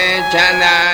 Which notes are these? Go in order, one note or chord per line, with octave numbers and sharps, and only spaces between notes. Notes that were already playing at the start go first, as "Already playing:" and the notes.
G#5